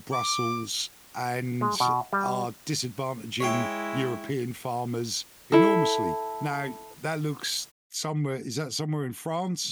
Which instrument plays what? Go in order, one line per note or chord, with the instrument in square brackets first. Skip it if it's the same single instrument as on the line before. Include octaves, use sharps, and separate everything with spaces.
[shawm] D6
[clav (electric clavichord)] G#3
B2
G3
[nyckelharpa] G#3 E4 [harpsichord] C#5 E5 G5
[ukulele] E4 A4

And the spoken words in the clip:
Brussels and are disadvantaging European farmers enormously. Now, that looks somewhere is that somewhere in France?